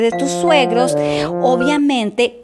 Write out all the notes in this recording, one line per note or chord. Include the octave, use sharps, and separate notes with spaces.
F3 F5
F#5
F5
D5
D3 C#5
F3
B4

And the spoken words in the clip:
de tus suegros, obviamente